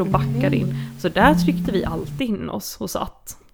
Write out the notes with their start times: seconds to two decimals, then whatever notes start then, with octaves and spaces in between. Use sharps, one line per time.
0.12 C#3 A#3
1.21 F3 G#3
1.65 A#3
1.85 D3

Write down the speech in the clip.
och backade Okej. in. Så där tryckte vi alltid in oss och satt.